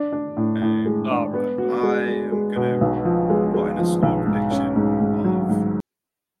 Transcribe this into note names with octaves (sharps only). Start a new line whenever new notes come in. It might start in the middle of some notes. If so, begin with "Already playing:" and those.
Already playing: D4
D4
A2
A2
G#3
D4
B3
F#4
G#3
G#3
G#3
B2
B1
F3
G#3
G#3
F3
B1
G#2
C#4
G#2
G#2
F#3
G#2